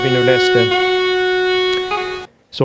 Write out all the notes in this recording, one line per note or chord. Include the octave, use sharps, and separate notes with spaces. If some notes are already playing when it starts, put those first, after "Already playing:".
Already playing: F#4
F#4
G#4
F#4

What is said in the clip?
vi nu läste. Så